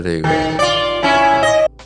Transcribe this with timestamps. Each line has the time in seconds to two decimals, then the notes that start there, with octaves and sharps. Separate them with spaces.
0.24 D#3
0.59 F4 D5
1.03 C#4 E4
1.43 D#5